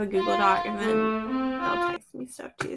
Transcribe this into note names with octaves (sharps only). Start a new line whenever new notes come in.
F4
A3
C4
F4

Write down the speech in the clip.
a Google Doc and then they'll text me stuff too.